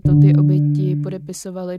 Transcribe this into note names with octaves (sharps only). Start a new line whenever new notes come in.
D3